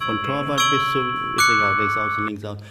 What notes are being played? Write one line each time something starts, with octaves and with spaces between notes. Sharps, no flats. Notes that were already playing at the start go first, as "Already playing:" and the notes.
Already playing: C#6 E6 G#6 D7 F#7
C#6 E6 G#6 D7 F#7
D6 F#6 C#7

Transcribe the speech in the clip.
Von Torwart bis zu, ist egal, rechts außen, links außen.